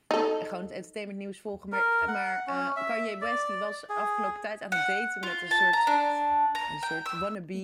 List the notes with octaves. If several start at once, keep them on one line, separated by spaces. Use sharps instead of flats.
D#4 A4
A#4
F#5
C#4
E5
D5
G#4
F#5
F4
A5
A#5
D4
A#5
G5
E6